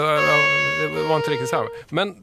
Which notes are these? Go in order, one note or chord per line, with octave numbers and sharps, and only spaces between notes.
C#5
A#4